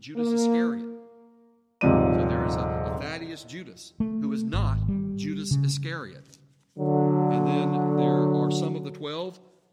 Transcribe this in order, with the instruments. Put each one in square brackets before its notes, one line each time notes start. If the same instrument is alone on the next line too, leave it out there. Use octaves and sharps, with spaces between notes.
[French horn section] A#3
[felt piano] D#1 G#2 C3 F3 D5 D#7
[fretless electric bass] A3
G#1
G3
C#3
[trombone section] D3 F#3